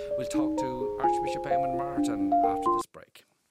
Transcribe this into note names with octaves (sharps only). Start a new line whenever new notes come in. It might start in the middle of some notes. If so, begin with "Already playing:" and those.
Already playing: G#4 D5
D5
D#4
C5 A#5
G#4
F4 G#5
C5
C5 F5
F4
D4
D4
F5
A#4 G5
F4 C6